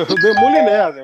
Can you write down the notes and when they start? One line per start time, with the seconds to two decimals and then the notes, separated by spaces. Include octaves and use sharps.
0.17 G#6
0.37 G5
0.55 D#5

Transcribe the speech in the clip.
O Demoliné, né?